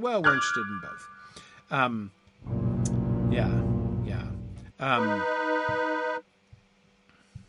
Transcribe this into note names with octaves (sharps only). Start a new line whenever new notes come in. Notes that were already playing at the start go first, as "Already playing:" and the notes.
D6 F6 F#6 G#6
F#1 B1 G2 A#2
D#4 B4